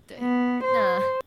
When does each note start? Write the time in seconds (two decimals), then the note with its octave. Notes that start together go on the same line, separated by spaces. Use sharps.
0.20 B3
0.64 C5